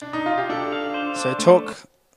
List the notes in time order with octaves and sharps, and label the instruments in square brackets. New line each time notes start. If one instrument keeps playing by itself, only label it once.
[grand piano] D4
D#4
F4
G4
[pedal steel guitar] D4 [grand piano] A4
[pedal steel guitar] F5
C5
D4
A3